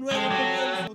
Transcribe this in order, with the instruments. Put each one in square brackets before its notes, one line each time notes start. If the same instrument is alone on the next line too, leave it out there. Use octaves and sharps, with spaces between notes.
[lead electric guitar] G#3 [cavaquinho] A4 G5
[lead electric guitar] F#3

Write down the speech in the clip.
nuevo comienzo